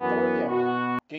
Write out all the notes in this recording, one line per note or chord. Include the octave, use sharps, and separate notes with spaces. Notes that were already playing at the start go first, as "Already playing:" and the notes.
Already playing: F#2 E3 B3
B2 B3 F#4